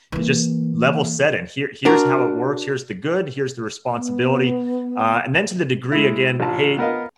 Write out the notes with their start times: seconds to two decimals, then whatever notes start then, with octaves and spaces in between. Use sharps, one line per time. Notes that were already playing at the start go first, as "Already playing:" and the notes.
0.12 E3 A#3
1.85 D4 F#4 A#4
3.96 B3
5.92 G#3 E4
6.40 A1 F4 A5
6.78 B3 A#4 D#5 F5